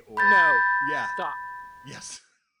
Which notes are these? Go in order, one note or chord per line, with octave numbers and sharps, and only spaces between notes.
B5 G6 A6